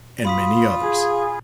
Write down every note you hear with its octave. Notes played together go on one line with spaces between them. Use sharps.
F4 B5 D#6 B6
G#4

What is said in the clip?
and many others.